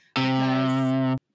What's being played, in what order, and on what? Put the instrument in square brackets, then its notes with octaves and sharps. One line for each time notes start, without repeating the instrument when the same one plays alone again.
[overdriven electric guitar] C3